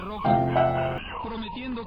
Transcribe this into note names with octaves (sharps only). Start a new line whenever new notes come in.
E2 C3 F3 A3 F5 G5
E5 F#5